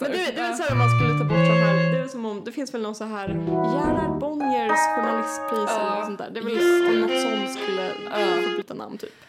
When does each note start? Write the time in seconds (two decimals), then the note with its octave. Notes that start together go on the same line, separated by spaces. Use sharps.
0.69 A#2 D5
1.00 D3
1.30 E3 C5 C#5
3.27 E3 G3
3.47 E4 F#4
3.84 G1 F2 B2 D#4
3.97 D#2 G3
4.40 G#5
4.69 D#4
5.03 C#5
5.67 A5
6.54 F4
7.08 C4
7.55 G#4
8.15 F4 G#4